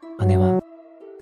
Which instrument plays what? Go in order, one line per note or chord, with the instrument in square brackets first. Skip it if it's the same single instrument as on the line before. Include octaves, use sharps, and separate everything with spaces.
[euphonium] F#3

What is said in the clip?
姉は、